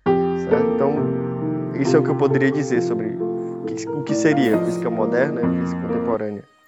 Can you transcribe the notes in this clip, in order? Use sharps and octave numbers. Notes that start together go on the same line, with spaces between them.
F2 G4
A#3 A4
C3
D#3
C3 F4
G4
C3 A4
G4
F3 F4
A3 F4
A2 A4
A#4
A2 D5
F5
F3 D#5
A#3
F2
A#3